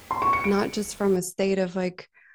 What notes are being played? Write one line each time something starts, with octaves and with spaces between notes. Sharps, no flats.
C6
C#6
C#7
D7